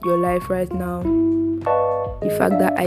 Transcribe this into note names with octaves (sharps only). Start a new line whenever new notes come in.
C#6
F4
E4
B4 D5 D#5 F5 A5 C#6
G#1 G#4 D#5
D4 D5 E5 F5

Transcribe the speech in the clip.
your life right now? The fact that I